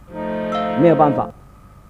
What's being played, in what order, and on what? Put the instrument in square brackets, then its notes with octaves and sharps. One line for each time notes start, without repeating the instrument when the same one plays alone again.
[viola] F3 A3 [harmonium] D#4
[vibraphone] C5 [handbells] F5 E6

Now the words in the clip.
没有办法。